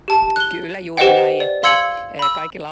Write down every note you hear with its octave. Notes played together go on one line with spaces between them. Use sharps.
G4 A5
F#6 G7
G4 B4 C5 D#5 F#5 G5
D5
F5 C6 E6 G#6 C#7 F#7
B5 E6